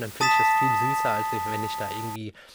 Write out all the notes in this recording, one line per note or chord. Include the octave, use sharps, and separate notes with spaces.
A5 D#6 A6 B6 E7